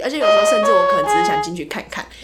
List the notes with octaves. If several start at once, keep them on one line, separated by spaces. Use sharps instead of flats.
D#5
C#5
G#4